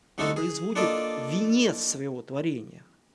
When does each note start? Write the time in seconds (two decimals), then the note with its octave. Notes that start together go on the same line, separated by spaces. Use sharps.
0.18 C2 D3 A3 D#4 F#4 A4
0.36 G#4
0.76 A#3 D4 F4 A4 D5 D#5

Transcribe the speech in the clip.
производит венец своего творения.